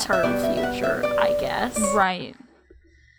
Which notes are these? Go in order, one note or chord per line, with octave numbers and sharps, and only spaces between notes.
E5
B2 G3 B3 D5
E5
E5
F#5
E5
D5
D5
C#5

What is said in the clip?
term future, I guess. right.